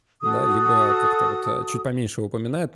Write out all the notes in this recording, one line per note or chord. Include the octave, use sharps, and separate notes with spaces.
F#4 A4 D#6